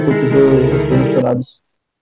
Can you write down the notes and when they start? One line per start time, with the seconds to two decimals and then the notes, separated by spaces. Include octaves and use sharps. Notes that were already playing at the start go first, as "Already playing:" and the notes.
Already playing: D#3 E4 A4
0.10 G#3 A#4
0.31 G#3
0.51 C#2 G#4
0.72 D#3
0.92 G3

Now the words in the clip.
ter que ver as coisas misturadas.